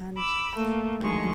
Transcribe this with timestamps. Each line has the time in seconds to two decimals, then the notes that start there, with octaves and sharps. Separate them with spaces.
0.18 B5 D6 E6
0.56 A3 A#3
1.01 D2 D#3 F3 G#3 C#6